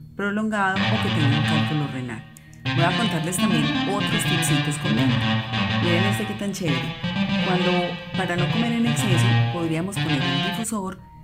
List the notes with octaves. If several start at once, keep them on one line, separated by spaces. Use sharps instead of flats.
G2
A2
G2
A2
A#2
A2
A2
C3
D3
F3
A3
A#3
D4
C4
F3
E3
D3
E3
D3
D3
C3
A2
A2
A2
G2
A2
A2
E3
F3
G3
G3
F3
E3
F3
F3
D3
E3
D3
C3
A#2
D3
D3
F3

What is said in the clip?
prolongado o que tengan cálculo renal. Voy a contarles también otros tipsitos con menta. Miren este que tan chévere. Cuando para no comer en exceso podríamos poner el difusor